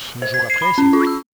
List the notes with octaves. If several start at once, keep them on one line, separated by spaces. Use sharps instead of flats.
C5
G#6
C7
B5
C#4
F4
E6